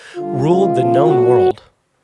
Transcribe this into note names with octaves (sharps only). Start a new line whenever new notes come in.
D3 G3 F4
C#3 E3 G#3 F4
C#3 F3 A3
B2 F#3 A3 F#4